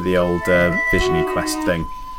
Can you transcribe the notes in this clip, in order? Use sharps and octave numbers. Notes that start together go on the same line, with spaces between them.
A4
E5
E5
F#4
D#4
D#4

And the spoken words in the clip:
the old uh, visiony quest thing?